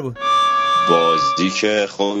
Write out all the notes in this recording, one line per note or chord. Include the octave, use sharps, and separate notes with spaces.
C#5 D6